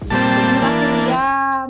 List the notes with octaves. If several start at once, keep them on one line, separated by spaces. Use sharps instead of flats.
A#2 G3 C4 A5
E3 A#3 D4